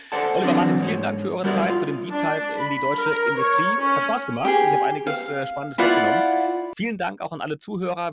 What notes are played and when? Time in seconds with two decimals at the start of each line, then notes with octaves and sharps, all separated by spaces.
0.12 A4 C5 D5 F#5 G#5 A5
0.43 E3 F#3 C4 D4 F#4 D5
0.80 G#2 C#5
1.44 G3 F#4 A#4 C#5 D5 E5
1.70 F4
2.11 D4
2.58 B5
2.96 A#4
3.38 C#5
3.80 C#4
4.45 G4 G#4
5.07 F5
5.78 E4 F4 D5 F#5